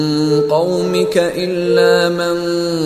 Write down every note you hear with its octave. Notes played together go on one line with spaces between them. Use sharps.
A4
A4
A#4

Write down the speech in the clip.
قومك الا من